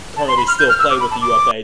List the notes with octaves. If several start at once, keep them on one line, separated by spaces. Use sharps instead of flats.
A5
C6
B5
F6
G6
F6
E6
D6
B5
A5
D6